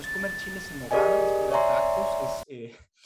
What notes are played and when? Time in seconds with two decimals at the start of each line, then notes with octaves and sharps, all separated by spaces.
0.04 A6
0.91 G4 G#4 A#4 D5 D#5 G#5
1.51 C#5 D5 E5 G#5 A#5 C6